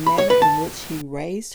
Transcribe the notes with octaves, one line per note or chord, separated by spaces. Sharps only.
B5
C#5
B4
A5